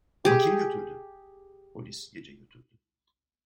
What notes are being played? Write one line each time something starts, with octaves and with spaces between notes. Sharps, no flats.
G4 G#4